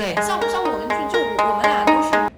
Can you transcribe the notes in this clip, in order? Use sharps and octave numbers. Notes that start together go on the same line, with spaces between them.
G#3
A#4
D#4
G#3
A#4
G#3
G#3
D#4
G#3